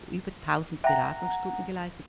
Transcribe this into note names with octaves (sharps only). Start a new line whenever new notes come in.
E5 F#5 G5 A#5